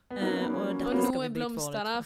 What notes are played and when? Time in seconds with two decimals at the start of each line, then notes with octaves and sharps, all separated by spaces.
0.11 B3
0.21 F#3 A#3 D#4
0.31 C#4
0.40 B3
0.50 C#4
0.92 F#3 A#3 B3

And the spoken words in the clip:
Eh, og Og noe bygge blomster, på.